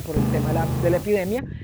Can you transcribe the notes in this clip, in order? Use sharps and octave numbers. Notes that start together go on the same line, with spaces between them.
D#2 C3 G#3 A#3